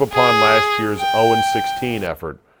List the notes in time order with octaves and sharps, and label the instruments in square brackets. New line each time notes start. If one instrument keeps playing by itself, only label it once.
[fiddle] G#4
G5